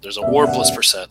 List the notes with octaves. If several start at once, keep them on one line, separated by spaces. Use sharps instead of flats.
E5
B2 A3 C#4 D5
E5
F#5
E5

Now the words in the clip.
There's a warpless percent.